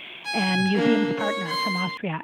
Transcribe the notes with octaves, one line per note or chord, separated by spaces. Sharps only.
G#5
A#3 D4
C#5
C6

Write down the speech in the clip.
and museum's partner from Austria.